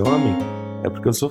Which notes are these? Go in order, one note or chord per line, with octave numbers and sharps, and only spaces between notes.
C4 C#4 A4 A#4 F5
G#2 C#4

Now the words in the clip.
homem, é porque eu sou